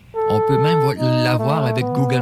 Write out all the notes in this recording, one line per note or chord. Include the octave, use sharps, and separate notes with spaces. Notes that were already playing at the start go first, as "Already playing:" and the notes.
A4
D#4
A3
B3